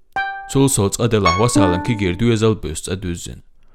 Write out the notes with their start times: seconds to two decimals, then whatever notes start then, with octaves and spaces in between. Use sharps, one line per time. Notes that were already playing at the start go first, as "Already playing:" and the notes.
0.16 G5
1.26 C#6
1.56 D4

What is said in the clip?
تول صوت أدلح وسالا كيجير دو يزال بيست أدوزن